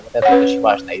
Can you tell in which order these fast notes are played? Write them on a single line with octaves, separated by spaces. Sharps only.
C#5 F#5 C#4 B4